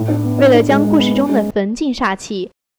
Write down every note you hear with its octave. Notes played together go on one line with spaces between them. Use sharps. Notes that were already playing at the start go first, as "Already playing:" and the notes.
Already playing: A2
D4
B3
D4
D4
G#3
G#3
B3
C#4
G#3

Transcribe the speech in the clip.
为了将故事中的焚境煞气、